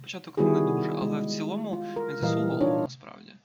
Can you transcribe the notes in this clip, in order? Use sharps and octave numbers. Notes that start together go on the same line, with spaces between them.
D#3 G3 B3 E4 F#4 G#4
G#3
F4
A#4
A#2 E3 G3 A#4 D#5 F5
D4 D#4 F4 C#5